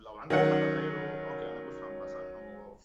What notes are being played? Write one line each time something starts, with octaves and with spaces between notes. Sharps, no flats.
D#3 F#3 C#4 F#5